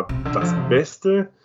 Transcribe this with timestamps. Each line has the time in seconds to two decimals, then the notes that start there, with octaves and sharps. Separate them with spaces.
0.09 C3
0.25 D3
0.41 F3
0.57 C3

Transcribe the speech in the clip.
das Beste.